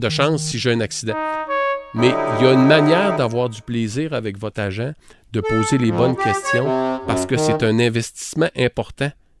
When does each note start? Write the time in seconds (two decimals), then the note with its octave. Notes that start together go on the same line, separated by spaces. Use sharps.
0.09 D#3
1.11 D#4
1.49 C#5
1.97 D3 F#3 G3 D#4 E4
5.43 A4
5.84 F2
6.18 G4
6.44 C#5
6.62 C3
7.03 F#2
7.34 D#3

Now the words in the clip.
de chance si j'ai un accident. Mais il y a une manière d'avoir du plaisir avec votre agent, de poser les bonnes questions, parce que c'est un investissement important